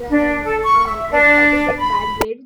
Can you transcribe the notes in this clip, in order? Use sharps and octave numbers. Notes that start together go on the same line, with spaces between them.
D4
A4
C#6
E5
D4
B5